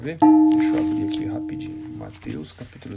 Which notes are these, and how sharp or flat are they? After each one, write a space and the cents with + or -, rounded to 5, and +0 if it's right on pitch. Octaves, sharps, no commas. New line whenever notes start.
D#4 +0 F5 +0 A5 -15